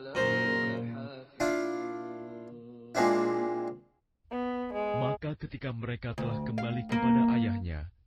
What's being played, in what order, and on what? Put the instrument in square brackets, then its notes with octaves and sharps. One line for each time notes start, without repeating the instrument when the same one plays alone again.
[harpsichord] F#2 C5 [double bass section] A#2 [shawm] A#4
[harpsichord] D4 E4 F4
A#2 G#3 C4 D4 E4
[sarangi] B3
G#3
[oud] D2
F5
G2 A#3